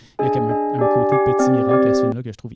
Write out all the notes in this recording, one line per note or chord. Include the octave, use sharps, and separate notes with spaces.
D4 G#4 D#5 G#5
D4 G#4 D#5 G#5
D4 G4 D5 G#5
D4 G4 D5 G#5
C4 G4 D5
C4 G4 D5